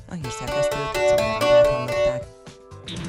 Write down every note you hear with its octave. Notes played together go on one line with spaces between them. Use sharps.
A3
D4 F#4
A3
D4 F#4
A3
D4 F#4
A3
D4 F#4